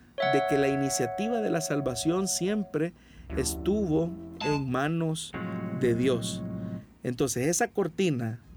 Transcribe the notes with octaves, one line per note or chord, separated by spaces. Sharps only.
C#5 E5 F#5
F1 D2 C3 C#4 E4
G#3 A5
A2 C3 F3 F#3 G#3